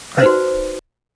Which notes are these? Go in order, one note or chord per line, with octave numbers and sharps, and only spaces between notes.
D#4 F#4 B4 C5 D5